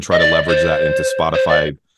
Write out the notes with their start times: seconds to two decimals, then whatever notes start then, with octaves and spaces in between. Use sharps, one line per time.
0.12 D#5
0.19 D5
0.48 C5
1.34 C5
1.49 D5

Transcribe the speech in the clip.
try to leverage that into Spotify